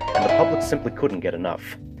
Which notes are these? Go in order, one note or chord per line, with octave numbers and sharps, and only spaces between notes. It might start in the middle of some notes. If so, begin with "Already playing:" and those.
A#5
C5
F#5
G#5
E4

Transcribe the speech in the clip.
and the public simply couldn't get enough.